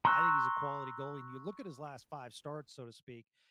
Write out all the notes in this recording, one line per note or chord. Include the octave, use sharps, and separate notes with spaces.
A#5 C6 C#6 E6 F#6